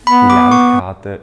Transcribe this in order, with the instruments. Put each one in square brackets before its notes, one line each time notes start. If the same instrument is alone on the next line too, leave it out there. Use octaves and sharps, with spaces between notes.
[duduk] B3 [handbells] B5
[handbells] D6
C#6